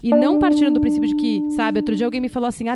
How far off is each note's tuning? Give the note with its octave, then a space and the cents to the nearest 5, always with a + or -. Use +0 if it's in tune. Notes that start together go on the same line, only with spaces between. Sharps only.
D4 +25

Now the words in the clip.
E não partiram do princípio de que, sabe, outro dia alguém me falou assim: ah,